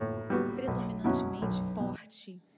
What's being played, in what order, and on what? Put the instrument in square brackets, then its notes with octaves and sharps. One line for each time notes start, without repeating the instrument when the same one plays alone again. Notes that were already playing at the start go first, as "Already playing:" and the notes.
Already playing: [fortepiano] A2
G3 B3 F#4
B1
B2 F#3 C#4 E4
B1
B2